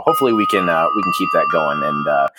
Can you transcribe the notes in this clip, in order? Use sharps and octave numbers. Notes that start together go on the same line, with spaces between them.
D#6
D6
D6
F6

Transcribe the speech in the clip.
hopefully we can uh, we can keep that going and